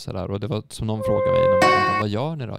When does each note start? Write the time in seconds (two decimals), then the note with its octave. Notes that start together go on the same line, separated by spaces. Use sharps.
0.98 C5
1.62 F#4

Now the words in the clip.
sådär. Och det var som någon frågade mig, man bara, vad gör ni då?